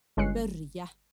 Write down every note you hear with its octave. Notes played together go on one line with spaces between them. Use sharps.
G1 G#3 C#4 F#6 C7 C#7